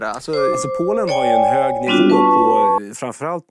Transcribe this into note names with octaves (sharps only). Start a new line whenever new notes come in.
C5 D6
C#5 D5 G5 G#5
G3 B3 C4 D4 F4 F#4
B4 A5 C#6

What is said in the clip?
Alltså... alltså... Polen har ju en hög nivå på framförallt